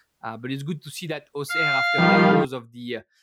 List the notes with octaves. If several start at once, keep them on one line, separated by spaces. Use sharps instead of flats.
F5 F6
D#3 F3 G3